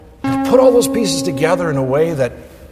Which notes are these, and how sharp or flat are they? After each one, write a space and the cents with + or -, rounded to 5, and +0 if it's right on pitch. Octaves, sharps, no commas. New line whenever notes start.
C#4 -40